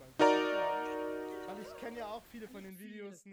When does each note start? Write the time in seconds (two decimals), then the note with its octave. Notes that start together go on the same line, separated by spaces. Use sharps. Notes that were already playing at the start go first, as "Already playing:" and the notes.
0.19 D#4 F#4 A#4 D5 A#5